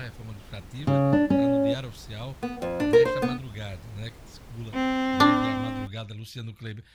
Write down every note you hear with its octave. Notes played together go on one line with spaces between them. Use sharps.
C#3
D4
C#4
B3
F2
D4
A#4
C5
B3
C4
D4